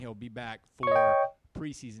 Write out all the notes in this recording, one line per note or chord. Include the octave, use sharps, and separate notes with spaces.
C#5 D#5 G5 C#6